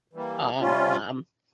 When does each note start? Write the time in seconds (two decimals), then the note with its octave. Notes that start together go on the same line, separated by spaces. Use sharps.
0.13 E3 G3 A#3
0.60 C3 G3 C#4 F4